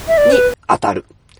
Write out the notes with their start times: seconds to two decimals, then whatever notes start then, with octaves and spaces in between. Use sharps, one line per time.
0.08 E5
0.18 D5
0.32 B4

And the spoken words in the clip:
に当たる。